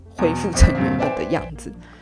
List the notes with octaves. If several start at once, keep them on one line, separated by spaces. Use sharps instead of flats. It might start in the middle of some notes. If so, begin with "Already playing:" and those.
E2 B2
A#1 F2 D4 C5 B6
E1 G2 A#2 C4 F5
B4 C5 D5 E5 G5 G#5